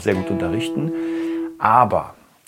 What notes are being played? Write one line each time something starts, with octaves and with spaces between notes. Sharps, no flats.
E3 E4